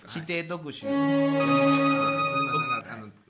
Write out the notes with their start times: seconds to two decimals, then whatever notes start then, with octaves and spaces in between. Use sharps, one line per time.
0.85 D#3 C#4
1.40 D#6